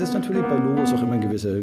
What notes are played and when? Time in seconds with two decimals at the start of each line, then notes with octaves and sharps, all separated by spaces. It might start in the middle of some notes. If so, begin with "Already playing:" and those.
0.01 B3
0.35 A#3
0.43 B3
0.77 B3